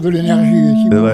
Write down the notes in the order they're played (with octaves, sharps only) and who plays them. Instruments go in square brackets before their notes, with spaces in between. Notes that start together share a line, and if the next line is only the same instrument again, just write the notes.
[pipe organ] A3